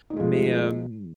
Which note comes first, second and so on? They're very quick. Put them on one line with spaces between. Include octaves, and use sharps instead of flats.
D#4 A3 G#3 F3